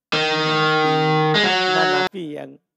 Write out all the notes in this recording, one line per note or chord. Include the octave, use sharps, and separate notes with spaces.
D#3
G#3
F#3